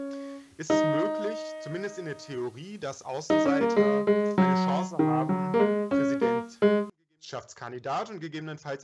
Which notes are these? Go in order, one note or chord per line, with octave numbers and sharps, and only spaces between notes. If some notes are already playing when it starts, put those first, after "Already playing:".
Already playing: C#4
D#4
D#4
C#4
A#3
G#3
G#3
F#3
D#3
F#3
A#3
G#3
C#4
A#3
G#3